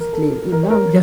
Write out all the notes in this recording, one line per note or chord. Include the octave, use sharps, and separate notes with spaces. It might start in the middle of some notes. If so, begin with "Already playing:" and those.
Already playing: A#4
A4
A#4
C#5
A#4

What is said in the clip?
sitt liv innan. Ja,